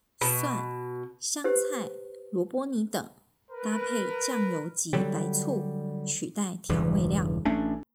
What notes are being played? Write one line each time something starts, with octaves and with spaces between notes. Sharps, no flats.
B2
G4 B4 C5
A#4 B4
D3 F#3 G3
E1 C#2 G2 E3
A1 A3 C#4 D4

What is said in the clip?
蒜、香菜、萝卜泥等，搭配酱油及白醋取代调味料。